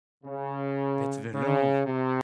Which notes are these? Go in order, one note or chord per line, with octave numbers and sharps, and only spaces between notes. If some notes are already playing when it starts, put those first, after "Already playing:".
C#3
C#3
C3